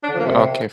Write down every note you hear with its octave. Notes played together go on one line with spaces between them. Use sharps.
D4
D3
F3
A#3
C3